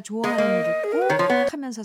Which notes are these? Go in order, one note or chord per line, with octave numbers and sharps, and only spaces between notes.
G#3 D#5
A#3
G#4
A#4
B4
D#3 C#5
F3
B3